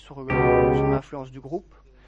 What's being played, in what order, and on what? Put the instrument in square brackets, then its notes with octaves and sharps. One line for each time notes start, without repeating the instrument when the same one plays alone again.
[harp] C#2 [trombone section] B2 [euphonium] B3 [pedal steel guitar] G4